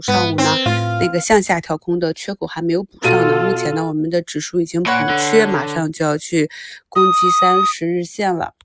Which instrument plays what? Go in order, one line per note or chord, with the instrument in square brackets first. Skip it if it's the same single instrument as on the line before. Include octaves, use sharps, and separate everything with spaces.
[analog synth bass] G#2 [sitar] B3
[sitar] C4
[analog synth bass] A2 [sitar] F4
[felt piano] B2 D#7 [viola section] F4 A4
[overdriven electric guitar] A#2 [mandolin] B4 C#5 F#5
[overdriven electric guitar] D3
[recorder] D#6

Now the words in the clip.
上午呢那个向下调空的缺口还没有补上呢，目前呢我们的指数已经补缺，马上就要去攻击三十日线了。